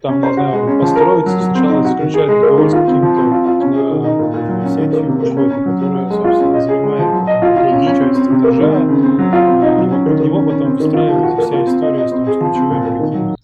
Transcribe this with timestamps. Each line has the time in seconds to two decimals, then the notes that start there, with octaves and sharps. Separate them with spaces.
0.09 C#4
0.23 C5
0.37 F#4
0.53 G#3
0.67 C#4
0.82 F3
0.96 A#4
1.11 A#4
1.26 F#3
1.40 F#3
1.55 C4
1.69 D#4
1.85 F#4
1.99 D#3
2.14 G#4
2.29 G#3
2.43 A#3
2.58 D#3
2.73 F4
2.87 C4
3.02 F3
3.16 C4
3.31 F4
3.46 F4
3.60 C#4
3.75 G#4
3.90 D#3
4.04 D#4
4.19 A#2
4.34 A#2
4.48 F#3
4.64 C#4
4.78 D#3
4.93 A#3
5.07 C3
5.22 A#3
5.37 C#4
5.51 C#4
5.66 F#3
5.81 F#3
5.95 F#4
6.10 G#3
6.24 F4
6.40 C#4
6.54 D#5
6.69 G#4
6.84 G#3
6.99 F3
7.12 F#3
7.27 D#5
7.42 F4
7.56 F4
7.72 C#4
7.86 C#4
8.00 C4
8.15 C4
8.30 C3
8.44 A#3
8.59 D#3
8.74 C4
8.89 C#3
9.03 C4
9.19 F#3
9.33 F4
9.47 C4
9.62 D#4
9.77 F#3
9.91 C#4
10.06 D#3
10.20 D#3
10.36 C#4
10.50 C#4
10.65 C4
10.80 D#3
10.94 F4
11.08 F3
11.23 F#4
11.38 A#3
11.53 F4
11.67 C4
11.82 D#5
11.97 D#5
12.12 C4
12.27 G#4
12.41 F3
12.55 C4
12.70 A#2
12.85 A#2
12.99 D#3
13.14 F#3